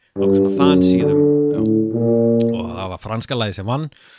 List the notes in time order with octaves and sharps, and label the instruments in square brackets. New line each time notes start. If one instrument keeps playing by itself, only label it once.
[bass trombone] G2
F#2
D3
A2
A#2